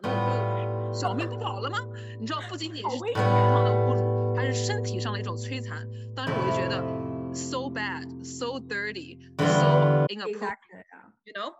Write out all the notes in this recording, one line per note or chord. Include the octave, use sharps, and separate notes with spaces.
A2 G3 B3 F4
A2 G3 B3
F2 C3 F3 A3 E4
E2 D3 G3 B3 F4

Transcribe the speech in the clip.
那我不就小命不保了吗？你知道，不仅仅是精神上的侮辱，还是身体上的一种摧残。当时我就觉得 so bad, so dirty, so inappropriate，you know？